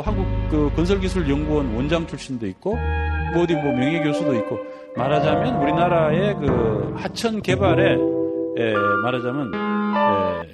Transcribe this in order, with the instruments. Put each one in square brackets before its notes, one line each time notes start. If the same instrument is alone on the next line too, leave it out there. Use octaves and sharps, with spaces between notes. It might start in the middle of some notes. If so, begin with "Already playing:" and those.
[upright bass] G#1 C#4 [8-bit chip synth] D#2 F#3
[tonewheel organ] D#2 [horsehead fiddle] A#4 G#5
[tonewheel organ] D4 [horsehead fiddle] G5
[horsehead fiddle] C5
[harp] D#1 D4 C#5 D#5 A#6
C2 F5
G1 D2 D3 C#4 A#4
C5 D5 A5
A#3
G3
[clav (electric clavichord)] C2 F2 A2 C3 D#3 A3
[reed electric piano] F#2 C3
E4 G4 B4
[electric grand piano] D6 F6
G#3
D5 A5 B5